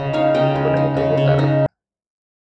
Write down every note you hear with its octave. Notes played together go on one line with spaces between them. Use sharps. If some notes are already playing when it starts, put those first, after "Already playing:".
Already playing: C#3 D#5
D#4 C#5 F5
C#3 D#5 G5
G#3
D#4
C#3
C#3
D#4